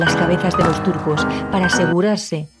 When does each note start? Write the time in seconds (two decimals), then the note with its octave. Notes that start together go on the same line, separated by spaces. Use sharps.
0.01 G6
0.06 E1 D#2 C#3 E3 G#3 F#6
0.54 D#6
0.62 G#1 G2 D#3 E6
1.17 E2 C3 D#3 G#3 F6
1.63 G6
1.73 B2 F#3 F#6